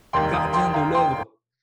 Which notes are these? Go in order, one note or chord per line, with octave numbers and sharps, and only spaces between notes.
F1 D#2 D#3 G3 G5 C6
A#5 D#6
G5 C6
F5 A#5
G5 C6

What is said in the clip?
gardiens de l'œuvre